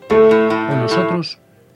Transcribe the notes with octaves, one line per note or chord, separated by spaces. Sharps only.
A2 A3
A2
A2
G3
A2